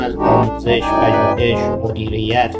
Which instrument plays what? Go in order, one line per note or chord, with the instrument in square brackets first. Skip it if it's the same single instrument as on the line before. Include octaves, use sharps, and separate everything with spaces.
[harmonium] E3 G#3 D4 D#4 F#4 G4
D4
G#2 F#3 G3 A3 A#3
F#2 A2 D#4 D5 G5 G#5
B2 G#3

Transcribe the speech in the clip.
از آموزش، پژوهش، مدیریت